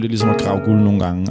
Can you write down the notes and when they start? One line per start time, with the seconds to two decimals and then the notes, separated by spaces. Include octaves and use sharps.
0.20 C#3 A#3 C4 G#4 A#4 E5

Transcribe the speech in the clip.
lidt ligesom at grave guld nogle gange.